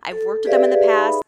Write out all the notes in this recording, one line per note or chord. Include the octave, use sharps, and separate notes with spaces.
A4
G4 G#4 B4 D5 E5 F5
D#4 B5